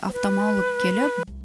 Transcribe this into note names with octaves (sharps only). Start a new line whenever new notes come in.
C5
B4